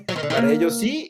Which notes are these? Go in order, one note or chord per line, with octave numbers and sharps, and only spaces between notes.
F#3
D#3
D3
D#3
A#3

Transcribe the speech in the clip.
para ellos sí.